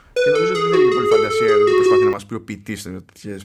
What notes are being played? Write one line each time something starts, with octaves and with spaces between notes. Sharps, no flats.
B4
A4
G#4
F#4
G#4
A4
A4
G#4
F#4
F#4